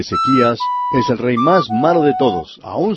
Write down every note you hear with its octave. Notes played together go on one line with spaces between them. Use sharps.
E6
B5
D6
F#5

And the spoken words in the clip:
Ezequías, es el rey más malo de todos, aún